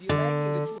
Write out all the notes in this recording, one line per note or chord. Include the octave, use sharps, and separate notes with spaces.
D3